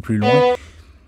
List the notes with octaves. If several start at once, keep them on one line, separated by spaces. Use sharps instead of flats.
B3